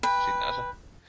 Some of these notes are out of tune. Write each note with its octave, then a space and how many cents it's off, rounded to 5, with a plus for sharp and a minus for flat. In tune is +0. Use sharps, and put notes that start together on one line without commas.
B4 -5 G5 +25